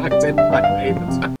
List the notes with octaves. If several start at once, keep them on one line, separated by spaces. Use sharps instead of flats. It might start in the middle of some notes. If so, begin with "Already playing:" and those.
Already playing: C3
G3 D5
D3
E5
G2 E5
F5
G2
F3
C3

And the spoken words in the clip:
akzentfrei redet.